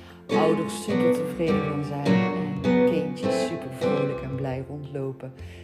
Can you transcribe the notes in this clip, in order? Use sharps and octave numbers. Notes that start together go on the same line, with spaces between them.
G#3 C#4 F4 A4 C#5
B2 F#3 B3 D4
D3 G3 A#3 C#4
A#2 F#3 A#3 D4 F#4
C#3 F#3 B3
A3 C4 E4 G#4
E3 G3 C4